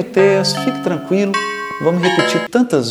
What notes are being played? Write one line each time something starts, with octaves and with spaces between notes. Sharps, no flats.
D3 G3
C#4 E5
G#4 C6 C#6 G6 C#7
F4 F#4 F5 G#5 A6 F7
A3 B4 D#5 G#6 C7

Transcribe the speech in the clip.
o texto, fique tranquilo, vamos repetir tantas